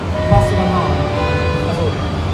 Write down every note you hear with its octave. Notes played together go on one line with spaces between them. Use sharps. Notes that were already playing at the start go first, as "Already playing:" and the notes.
F#4 D#5 B5
D3 G5
F4 B4